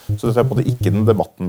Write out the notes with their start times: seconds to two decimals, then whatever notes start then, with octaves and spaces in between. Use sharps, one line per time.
0.09 G#2
0.26 B2
0.42 C3
0.56 C3
0.68 B2
0.81 G#2